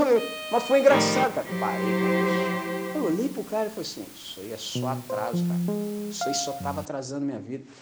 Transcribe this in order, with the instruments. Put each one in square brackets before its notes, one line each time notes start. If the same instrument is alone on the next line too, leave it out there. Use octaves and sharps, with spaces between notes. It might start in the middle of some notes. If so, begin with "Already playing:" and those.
[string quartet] D#5
A2 D#3 F3 G3 A#4
[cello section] F#3 E4 G4 C5
[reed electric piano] B2
C5
F3
G#3
F5
F#2